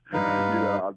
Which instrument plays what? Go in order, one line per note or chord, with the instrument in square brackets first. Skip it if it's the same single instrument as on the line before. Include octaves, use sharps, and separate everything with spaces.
[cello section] G2 D4 [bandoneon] D#4 B4 F5